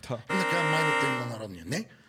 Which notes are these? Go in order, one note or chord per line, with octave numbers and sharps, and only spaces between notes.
C4 D4 A#4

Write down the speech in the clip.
Да. Или да кажа майната им на народния. Не.